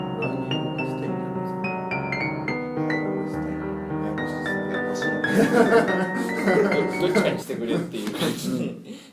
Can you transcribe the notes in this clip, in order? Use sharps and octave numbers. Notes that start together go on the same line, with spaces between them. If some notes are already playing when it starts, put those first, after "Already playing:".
Already playing: C#2 C3 D#3 F#3 F7
C3 E7
D#3 F7
C3 E7
F#3
F#3
F#3 D#7
C#2 D7
C7
D#3 C#7
B3 C7
D#3
B6
G3
D#2
G3
D#3
B3 A#6
G3 A6
B3 A6
D#3 A6
G#6
D#3
G#6
G3
A6
F#3 A#6
A#3
B6
C7
F#3 B6
F#3 C7
C#7
D#3
C7